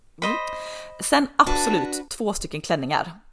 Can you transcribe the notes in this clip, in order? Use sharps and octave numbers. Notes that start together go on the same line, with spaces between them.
C5 D#5 B5
D4 F#4 B4 A5